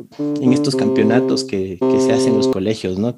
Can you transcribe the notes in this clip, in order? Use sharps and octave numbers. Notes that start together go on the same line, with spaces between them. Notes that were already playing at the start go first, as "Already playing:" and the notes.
D3
D3
C3
C3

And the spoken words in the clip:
en estos campeonatos que, que, se hacen en los colegios, ¿no?